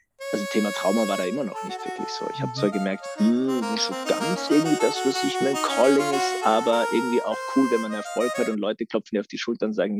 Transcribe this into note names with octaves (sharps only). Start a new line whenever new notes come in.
C#5
A4
F#4
A4
F#4
A4
D#5
F5
C#5
D#4
C4
A#3
A#3
C4
D#4
A#3
C#4
D#4
F#4
A4
F#4
F#4
F#4
D#4
C#4
C#4
F4
F#4
A4
A#4
C5
D#5
F5
D#5
C#5